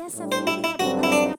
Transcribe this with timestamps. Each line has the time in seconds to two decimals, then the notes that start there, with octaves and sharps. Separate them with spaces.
0.15 A2 G3 D4
0.32 C5
0.47 E4
0.64 E4
0.79 G2 D3 F#3 C4 F#4
1.03 E4
1.12 D4